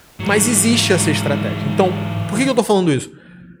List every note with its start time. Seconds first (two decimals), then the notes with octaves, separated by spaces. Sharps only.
0.20 G#2 E3 F#3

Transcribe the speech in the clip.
Mas existe essa estratégia. Então, por que eu estou falando isso?